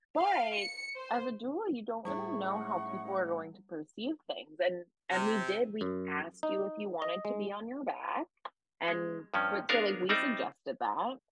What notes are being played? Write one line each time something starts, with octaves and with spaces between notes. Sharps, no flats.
F5
C#7
C5
A2 G3 E4 G#4 C#6
C#4 D#4 F#5
C3
F#2
D#4
D#5
G#3
G#3
G2 F3 C#4
B3 D4 G#4 A#4 C#5 F5
G3 C4 D#4 D5 E5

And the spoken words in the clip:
But as a doula, you don't really know how people are going to perceive things. And and we did, we asked you if you wanted to be on your back. And but so like we suggested that.